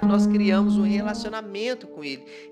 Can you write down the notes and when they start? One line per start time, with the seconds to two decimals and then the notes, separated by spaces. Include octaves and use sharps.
0.02 G#3
1.00 A#3